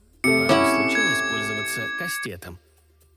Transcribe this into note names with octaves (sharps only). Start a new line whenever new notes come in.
C3 A3 C#7
C#4 E4 F#5 D6
G#6